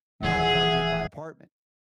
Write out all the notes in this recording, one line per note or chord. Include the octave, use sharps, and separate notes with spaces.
D#1 E3 F3 G#4 E5 F#5